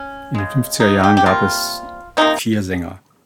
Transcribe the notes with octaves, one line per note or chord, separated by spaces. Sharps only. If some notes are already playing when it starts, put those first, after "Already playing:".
Already playing: C#4
C#3 G#3
D#4
G4
G4
C3 G3 A#3 F4
C3 F3 A#3 D#4